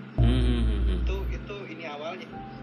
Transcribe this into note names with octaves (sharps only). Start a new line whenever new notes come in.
A#1